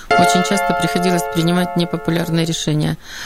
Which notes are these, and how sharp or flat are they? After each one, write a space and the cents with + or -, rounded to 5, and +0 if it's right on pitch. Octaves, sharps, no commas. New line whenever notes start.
A4 -20 C#5 -25 F5 +0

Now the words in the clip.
очень часто приходилось принимать непопулярные решения.